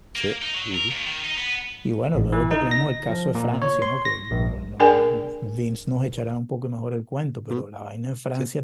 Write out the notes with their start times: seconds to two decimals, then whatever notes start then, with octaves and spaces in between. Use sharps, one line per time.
0.16 A#3
0.42 D#4
0.54 F#3
0.75 A#4
0.91 D#2
1.06 D#3
1.24 D#4
1.38 B3
2.15 A1
2.32 E3
2.51 D#4
2.71 A#6
3.09 F3
3.35 A#2
3.62 C#5
3.82 C6
4.05 A#6
4.31 A#1
4.80 D4 G#4 A#4 D5 G5 G#5